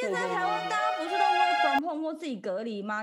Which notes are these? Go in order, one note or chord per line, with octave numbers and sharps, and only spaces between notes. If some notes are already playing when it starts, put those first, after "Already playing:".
F#4 A#4
D#5 F#5
D#5 F#5
F5 G#5